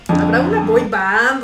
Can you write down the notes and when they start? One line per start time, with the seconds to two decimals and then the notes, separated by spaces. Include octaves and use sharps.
0.09 F2 D3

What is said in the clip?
¿Habrá una boy band?